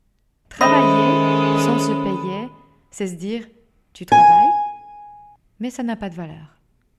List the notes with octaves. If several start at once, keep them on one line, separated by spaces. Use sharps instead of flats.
D#3 G#3 C#4 A4 C5 D#5 E5 B5
G#5